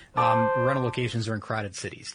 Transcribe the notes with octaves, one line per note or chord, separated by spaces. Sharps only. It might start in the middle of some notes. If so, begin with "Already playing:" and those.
C5 A5 D6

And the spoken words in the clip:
Um, rental locations are in crowded cities.